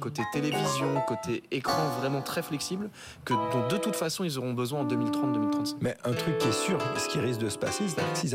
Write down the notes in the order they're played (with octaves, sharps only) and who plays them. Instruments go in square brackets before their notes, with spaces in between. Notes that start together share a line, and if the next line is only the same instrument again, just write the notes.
[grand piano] G#5 C6 A#6
B3
G#3 G4 F#5 C#7 F7
C#5 C6 D6
E4 A#4 B4
E5 A5
[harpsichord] B3 C#4 D4 F4 B4 C#5
[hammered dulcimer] E3 [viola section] E4 D#5 [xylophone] B5
[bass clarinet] D4
[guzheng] E3 A3
C4 D4 E4 F#4 A4
E4 G#4
E4 G#5
F#4 G4 C5 F#5 G5
D#3 F3 B3 F4 F#4